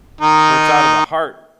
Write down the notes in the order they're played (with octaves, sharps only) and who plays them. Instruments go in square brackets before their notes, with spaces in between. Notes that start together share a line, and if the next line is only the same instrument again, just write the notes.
[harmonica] D#3 D#4